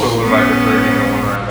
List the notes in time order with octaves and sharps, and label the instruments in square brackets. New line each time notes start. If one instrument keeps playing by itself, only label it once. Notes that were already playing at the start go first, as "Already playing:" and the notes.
[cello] B3 C#4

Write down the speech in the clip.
Loso. was like a 30 in one round.